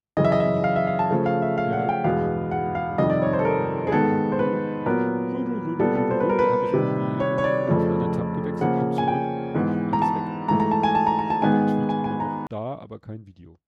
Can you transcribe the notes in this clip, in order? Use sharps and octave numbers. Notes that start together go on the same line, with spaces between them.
F#2 C#3 E3 D#5
E5
D#5
E5
F5
E5
F5
A5
C#3 F3 A3
F5
E5
F5
F#5
G5
E2 B2 G#3 B3 F5
F#5
F5
F2 C3 D#3 G3 D#5
D5
C#5
C5
A4
A#4
G#4
G#2 D#3 G#3 B3 A4
C5
B4
A#2 F#3 B3 A#4
A#2 G3 B3 A4
A4
C5
B4
A#4
B4
C3 D#3 G3
C#5
C#5
D5
F2 C#3 F3 A3
C#3 F3 A#3 F#5
G#5
G5
G#2 E3 G#3 B3
A#5
A5
G#2 E3 A3 A#5
A#5
A5
G#5
A5
A#5
A#5
A5
G#2 D#3 G#3 B3 G#5
G#5
G#5
A#5